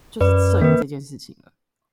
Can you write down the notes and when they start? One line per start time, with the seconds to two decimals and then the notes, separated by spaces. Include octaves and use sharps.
0.21 F#2 B4 D5
0.61 D#3 A#3 B4